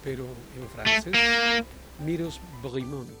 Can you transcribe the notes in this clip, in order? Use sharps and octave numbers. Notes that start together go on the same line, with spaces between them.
A3
A#3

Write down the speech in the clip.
pero en francés, Miros Brimont.